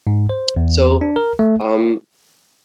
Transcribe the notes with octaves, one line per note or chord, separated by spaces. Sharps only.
G#2
C5
E2
D4
A#4
A3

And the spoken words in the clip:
So um,